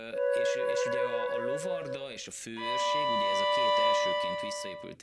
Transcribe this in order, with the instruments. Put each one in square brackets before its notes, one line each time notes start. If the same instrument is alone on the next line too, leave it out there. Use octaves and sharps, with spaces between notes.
[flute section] B4 C#5
[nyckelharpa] D5 B5